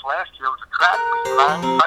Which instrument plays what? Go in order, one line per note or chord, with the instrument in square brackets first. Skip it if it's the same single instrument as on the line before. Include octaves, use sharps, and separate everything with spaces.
[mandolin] A#5
A#4 F#6
[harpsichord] G4 C5 A#5
F3 C5
[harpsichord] C3 C4 [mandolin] A#4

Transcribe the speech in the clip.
Last year it was a track meet, nine